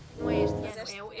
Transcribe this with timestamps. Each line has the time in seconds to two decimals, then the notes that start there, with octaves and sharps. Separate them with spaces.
0.11 E2
0.15 G#2
0.19 C#3